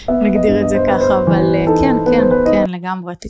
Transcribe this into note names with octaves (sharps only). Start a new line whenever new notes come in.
B3 E5
D#5
G2
D#5
C5
B3 B4
C5
E3
D#4 A4
B3 B4
C5
B4
D#4 D#5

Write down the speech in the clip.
נגדיר את זה ככה, אבל כן, כן, כן, לגמרי.